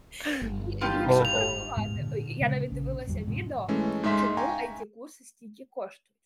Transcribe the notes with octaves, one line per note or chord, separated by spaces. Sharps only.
G1
G2 D#3 E3 F4 G4
F7
G#2 G#3 B3
A#2 D3
C#3 G#3 B3 C#4
A#1 C#3
G1 E2 G2 F#3
G#2 C3 F3
E3 G#3 A3 C#4
G#2 G#3 D#4 E5 C6 B6
F5 G5 G#5 A#5 C#6